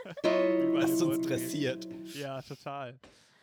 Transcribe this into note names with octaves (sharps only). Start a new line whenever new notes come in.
F#3 E4 F4 C#5 D#5 E5